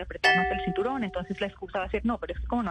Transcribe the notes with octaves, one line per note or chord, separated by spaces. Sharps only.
G4 F#5 A6 B6 E7 G7